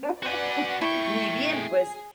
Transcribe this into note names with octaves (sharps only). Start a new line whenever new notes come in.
F#4 B4 D5 F#5 G#5
A3 E4 G5 C#6
G#4